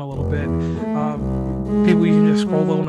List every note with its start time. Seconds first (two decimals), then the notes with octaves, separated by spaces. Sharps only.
0.12 F1
0.42 E2
0.79 A3
1.18 C2
1.67 G#3
2.07 G#3
2.50 F#3